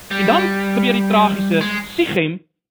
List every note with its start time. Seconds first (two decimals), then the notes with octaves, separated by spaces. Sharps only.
0.11 G3
1.61 G#3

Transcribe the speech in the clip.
En dan gebeur die tragiese Sichem,